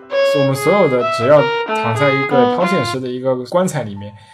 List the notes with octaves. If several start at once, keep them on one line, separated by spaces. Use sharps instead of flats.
C#5
G#4
E5
A#4
A3
G#4
B3
F4